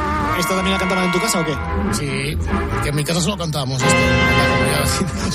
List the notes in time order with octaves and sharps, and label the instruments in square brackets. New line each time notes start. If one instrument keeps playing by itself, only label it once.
[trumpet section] E4 A#4 F5 C#6
[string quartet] F2 B2 G#4 C5 F5 C6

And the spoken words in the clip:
¿Esto también la cantaban en tu casa o qué? Sí, que en mi casa solo cantábamos esto, en la comunidad vecina.